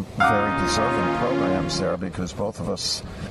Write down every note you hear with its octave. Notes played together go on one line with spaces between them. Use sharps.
D#2 C#4 D#4 F4 F5 F#5 D6